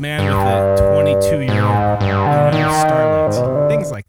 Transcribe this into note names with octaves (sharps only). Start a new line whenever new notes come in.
G2
G#2
G2
D3
D#3
G#2
B2
C3
D3